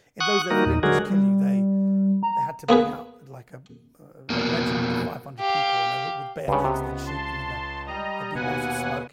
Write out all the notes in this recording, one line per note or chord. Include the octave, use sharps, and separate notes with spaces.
F#5 C#6 D#6 F#6
G3 A#3 D#4 F#4 A#4
E2 A#2 D#4
D3 F#3 G#3 F#4 G#4 A#4
G3
A#5
A#3 B3 G#4 B4
F2 B2 A#3
G4 F5
C#2 G2 C#3 B3
C3
A5 C6
G3 D#5 A#5
D#2 B2 F#5 G#5